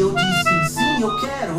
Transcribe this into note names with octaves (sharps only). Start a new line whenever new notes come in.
F5
F#5
F5
E5
A5
D#6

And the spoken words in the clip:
eu disse: sim, eu quero,